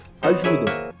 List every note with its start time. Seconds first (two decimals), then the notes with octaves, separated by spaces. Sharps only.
0.23 F#3 B3 D#4 C5
0.44 D#3 F#3 E4 G#4 E5 G#5
0.67 A#3 F#4 E5 G#5